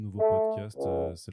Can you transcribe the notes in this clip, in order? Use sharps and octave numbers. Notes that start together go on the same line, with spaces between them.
A3
C#2